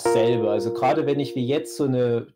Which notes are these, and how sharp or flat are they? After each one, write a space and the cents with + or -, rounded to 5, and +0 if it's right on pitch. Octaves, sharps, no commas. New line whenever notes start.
F4 +0 A#4 +0